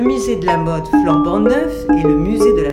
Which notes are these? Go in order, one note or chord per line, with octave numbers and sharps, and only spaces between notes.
G4
A#5
D4
D6
B4
D4
A4
G#4